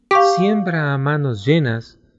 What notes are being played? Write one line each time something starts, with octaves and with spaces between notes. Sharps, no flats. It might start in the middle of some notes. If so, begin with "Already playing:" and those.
G4 F5 C#6 D6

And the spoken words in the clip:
siembra a manos llenas